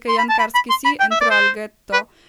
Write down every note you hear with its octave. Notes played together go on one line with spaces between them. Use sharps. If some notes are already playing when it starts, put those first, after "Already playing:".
C6
B5
A5
B5
B5
C6
B5
G5
E5
D5
C5
B4